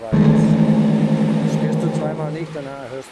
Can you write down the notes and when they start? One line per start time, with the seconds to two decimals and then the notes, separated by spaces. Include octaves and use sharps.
0.13 D#3 E3 G#3 A3